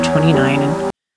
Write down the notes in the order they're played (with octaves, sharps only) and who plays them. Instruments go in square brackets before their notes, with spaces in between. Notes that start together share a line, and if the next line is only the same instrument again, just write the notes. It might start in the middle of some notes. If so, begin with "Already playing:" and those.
Already playing: [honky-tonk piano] E2 C#5
G3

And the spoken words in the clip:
29 in